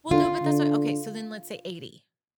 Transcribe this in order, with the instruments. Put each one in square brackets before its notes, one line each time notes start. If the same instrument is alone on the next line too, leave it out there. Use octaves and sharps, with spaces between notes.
[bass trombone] D3 [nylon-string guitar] F4
[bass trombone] D3